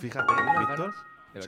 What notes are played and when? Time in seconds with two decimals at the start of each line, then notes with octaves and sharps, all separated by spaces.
0.19 F6
0.28 C#6
0.38 A#6
0.47 G#5
0.57 D#6